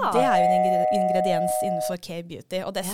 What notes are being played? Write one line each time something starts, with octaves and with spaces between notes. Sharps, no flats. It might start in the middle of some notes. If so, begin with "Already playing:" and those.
D#5 F#5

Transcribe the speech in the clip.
det er jo en ingrediens innenfor K-beauty, og det Ja.